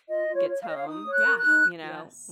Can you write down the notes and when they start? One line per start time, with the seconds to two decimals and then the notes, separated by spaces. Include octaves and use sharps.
0.08 F4 D#5
0.28 F4
0.35 C#5
0.48 C#5
0.61 F5
0.67 C#5 D#5
0.75 F5
0.87 D#4 D#6
1.06 C#5
1.12 F#6
1.26 A#4
1.38 F#6
1.44 D#4